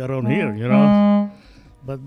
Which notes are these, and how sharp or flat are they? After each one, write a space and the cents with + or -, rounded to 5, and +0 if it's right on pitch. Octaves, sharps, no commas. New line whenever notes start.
G#3 +25
G#3 -20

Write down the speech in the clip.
around here, you know. But